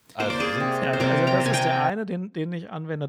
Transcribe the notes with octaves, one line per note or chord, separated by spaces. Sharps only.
A#3 C5
D5
G#4 C5
C3
C5
C3 A#4 D5
G5 A#5
C3
G#5
G5 A#5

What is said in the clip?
Also sind Ja, also das ist der eine, den, den ich anwende.